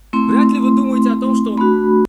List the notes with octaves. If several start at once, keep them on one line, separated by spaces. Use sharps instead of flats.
A3 C4 E4 C6
A3 D4 F#4 B5